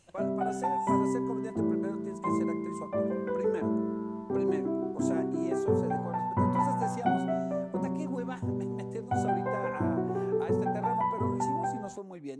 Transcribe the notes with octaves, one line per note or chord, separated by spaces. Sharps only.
C3 G3 E5
F#5
A5
C3 G3 B5
A2 E3 G3
A2 E3 G3 C6
A2 G3 D5
C5
B4
A4
A2 G3
C3 G3 G4
F#4
E4
F#4
C3 G3 E4
F#4
E4
G4
B2 F#3 A4
G5
A5
B2 F#3 B5
B5
A5
G5
C3 F#3 F#5
E5
D5
C3 F#3
B2 G3
B2 G3 F#5
G5
C5
C5
B2 F#3 E4
F#4
F#4
G4
A4
B2 F#3 A4
G5
A5
B5
B2 G3 B5
A5
G5